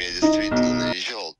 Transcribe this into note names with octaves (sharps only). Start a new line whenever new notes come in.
D#4
B1